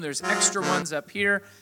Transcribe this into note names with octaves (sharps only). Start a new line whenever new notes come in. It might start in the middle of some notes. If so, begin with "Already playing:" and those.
F#3 G#3 F4
D3 A3 A#3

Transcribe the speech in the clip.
There's extra ones up here